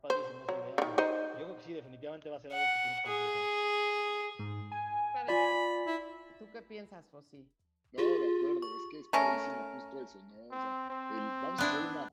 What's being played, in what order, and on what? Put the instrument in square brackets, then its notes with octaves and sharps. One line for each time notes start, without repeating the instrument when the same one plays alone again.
[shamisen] C5
F#3
D3 D#3
D#4 C5 D#5
[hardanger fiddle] F#5
G#4
[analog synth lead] G#2
G#5
[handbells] F4 D5 [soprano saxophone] B5
[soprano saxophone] E4
[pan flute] F4 [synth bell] G4 G#4
[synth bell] C#6
[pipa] A3 C#4 A#4
[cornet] C4
C4
[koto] B3 D4 E4